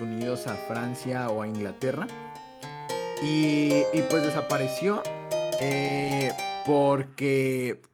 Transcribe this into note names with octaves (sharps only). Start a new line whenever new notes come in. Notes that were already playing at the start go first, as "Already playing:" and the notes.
Already playing: F4
G#3
C3 G4
D#3
F2
G#2
A#3
A#3
D3
C4
D3
F3 A#4
F3
G#3
F2 C5
C4
D5
C4
G3 D#5
G3
D#3
F3 D#5
D#5
F3 F5
G5
G#3
G2 G#5
G5
F5
G3 G5
G3